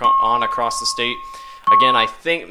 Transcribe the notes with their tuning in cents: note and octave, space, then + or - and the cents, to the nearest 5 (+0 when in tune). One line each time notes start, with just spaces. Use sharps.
C#6 -45
C#6 -20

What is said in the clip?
on across the state. Again, I think